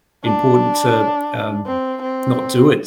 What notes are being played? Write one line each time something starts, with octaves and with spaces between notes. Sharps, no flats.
D4
C4
C4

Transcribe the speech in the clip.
important to um, not do it.